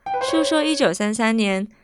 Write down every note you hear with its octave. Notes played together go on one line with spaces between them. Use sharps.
G5
B4
C5
C#5